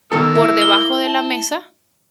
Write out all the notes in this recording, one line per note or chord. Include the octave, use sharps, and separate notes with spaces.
B2 D#3 A#3 A4 E6 F6
E4
G7
A5